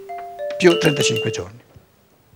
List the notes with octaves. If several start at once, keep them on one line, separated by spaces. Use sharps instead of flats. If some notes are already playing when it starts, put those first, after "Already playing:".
Already playing: G4
F5
D5
A4 F7
F7
A4 F#7
F7